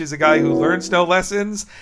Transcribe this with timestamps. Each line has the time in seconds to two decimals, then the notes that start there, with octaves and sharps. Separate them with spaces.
0.21 F#2 F#3 B3 E4